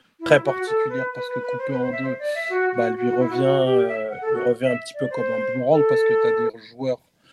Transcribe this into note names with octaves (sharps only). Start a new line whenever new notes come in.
E4
F#4
A4
B4
B4
B4
B4
C5
B4
C5
E5
C5
D5
E5
F#4
F#4
F#4
F#4
E4
F#4
F#4
G4
E5
F#5
A4
F#4
E5
D5
C5
A4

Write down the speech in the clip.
très particulière parce que coupé en deux, bah, lui, revient, euh, lui revient un petit peu comme un boomerang parce que tu as des joueurs